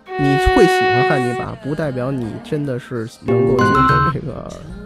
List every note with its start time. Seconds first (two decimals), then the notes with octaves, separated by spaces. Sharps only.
0.12 F#4
3.28 A#2 G4
3.59 A1 G#2 B2 C6 F#6
3.74 C2 C4 C6 E6
3.89 D#2 C#3 G6